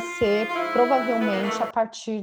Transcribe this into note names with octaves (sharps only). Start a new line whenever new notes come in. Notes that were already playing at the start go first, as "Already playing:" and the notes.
Already playing: F4
G#2 F3
F4
G#2 F3 E4
F2 C#3 E3
F2 C#3 E3 B3
A#3
G#3
A3
A2 E3